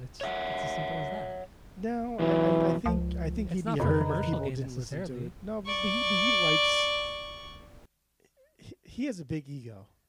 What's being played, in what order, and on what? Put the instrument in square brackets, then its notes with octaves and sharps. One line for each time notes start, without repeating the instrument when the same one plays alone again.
[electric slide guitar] C#5 E5 F#5
[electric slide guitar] E2 B2 F#3 [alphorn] E3
[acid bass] C#2 [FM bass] F3
[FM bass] F2 [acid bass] C#3 [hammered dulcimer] A#4 B4 D#5
[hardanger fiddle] D5 C#6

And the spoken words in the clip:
It's it's as simple as that. No, I I, I think I think It's he'd not be hurt if commercial people didn't listen to it. No, but he but he likes. He, he has a big ego.